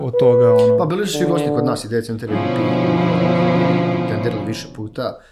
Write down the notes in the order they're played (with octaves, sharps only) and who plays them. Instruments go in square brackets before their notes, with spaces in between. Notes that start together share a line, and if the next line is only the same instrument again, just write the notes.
[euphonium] B4
D3
[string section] B2 D3 F3 C#4 E4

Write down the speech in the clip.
od toga ono Pa bili su svi gosti kod nas i Data Center i MVP i, ovaj, i tenderili više puta